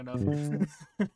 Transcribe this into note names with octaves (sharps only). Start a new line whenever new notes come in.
B2
G2
D3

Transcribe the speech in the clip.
enough.